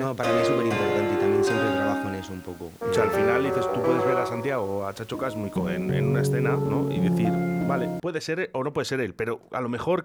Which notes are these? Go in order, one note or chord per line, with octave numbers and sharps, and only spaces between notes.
A#2 C#4 F4 D#5
G#2 D3 F4
G4
C#4 D#4 F5
A#3
A4
G3
F#3
G2
E3
F#3
D#4
F#3
C#3
A4
C#4
F3
F5
D#4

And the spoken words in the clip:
No, para mí es súper importante y también siempre trabajo en eso un poco. O sea, al Eh, final dices, tú puedes ver a Santiago o a Chacho Cásmico en, en una escena, ¿no? Y decir, vale, puede ser él o no puede ser él, pero a lo mejor